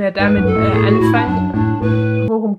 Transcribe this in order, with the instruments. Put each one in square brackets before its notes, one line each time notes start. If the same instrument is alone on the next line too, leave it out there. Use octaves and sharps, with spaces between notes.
[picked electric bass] G#2 [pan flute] B4
[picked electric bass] F#2
[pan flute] A4
[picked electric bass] A2
[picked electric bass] A2 [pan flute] G#4
[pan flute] F#4
[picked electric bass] A2 [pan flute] E4
[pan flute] D4
[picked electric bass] F#2 [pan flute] D4
[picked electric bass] A2 [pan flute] D4
[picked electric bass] A2 [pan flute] B4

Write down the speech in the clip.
wir damit äh, anfangen. Worum